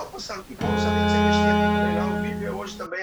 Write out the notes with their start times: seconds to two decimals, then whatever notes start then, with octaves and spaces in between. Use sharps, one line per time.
0.61 F2 G#3